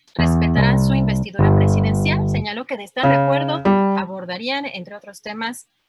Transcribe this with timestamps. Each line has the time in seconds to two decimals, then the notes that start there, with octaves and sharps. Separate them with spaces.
0.19 E2
0.57 C2
1.39 G1
3.03 C#3
3.65 G3